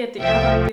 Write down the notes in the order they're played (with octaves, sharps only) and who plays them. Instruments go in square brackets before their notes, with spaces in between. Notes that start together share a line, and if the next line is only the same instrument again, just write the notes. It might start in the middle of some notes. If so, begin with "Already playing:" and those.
[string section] C2 C3 F3 A3 E5 G5